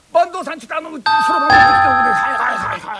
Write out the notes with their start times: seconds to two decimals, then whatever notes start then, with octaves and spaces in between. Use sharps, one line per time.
1.06 A5 D#6 G6
1.50 G5 E6 G#6 A6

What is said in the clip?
坂東さんちょっとあのそろばん持ってきておくれ。はいはいはいはい。